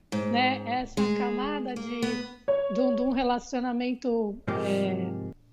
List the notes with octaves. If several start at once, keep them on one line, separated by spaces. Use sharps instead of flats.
G#2
G#3
A#3
B3
C#5
G#2 C3 F3 G#3 A#3 G4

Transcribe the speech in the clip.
né, essa camada de, de, de um relacionamento é,